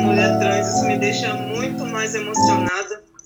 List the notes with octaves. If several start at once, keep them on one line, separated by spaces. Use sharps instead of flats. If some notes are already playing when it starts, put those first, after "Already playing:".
Already playing: A2 F#3 A3 F#5
E5
E5
B2 F#3 A3 C4 F#5
E3 A3 C4
A2 G3 C4 A5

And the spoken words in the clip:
mulher trans, isso me deixa muito mais emocionada